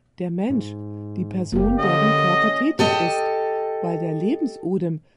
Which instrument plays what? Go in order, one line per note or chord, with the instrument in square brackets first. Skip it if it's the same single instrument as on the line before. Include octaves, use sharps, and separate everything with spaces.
[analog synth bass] G#2
[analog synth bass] F#1 [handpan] A#3 G4
[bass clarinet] D3 [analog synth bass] C#4 [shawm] D#5
[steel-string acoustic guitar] G4 A4 D#5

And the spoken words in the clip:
der Mensch, die Person, deren Körper tätig ist, weil der Lebensodem